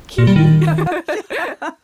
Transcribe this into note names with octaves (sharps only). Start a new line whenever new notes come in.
A#2
G3
D#3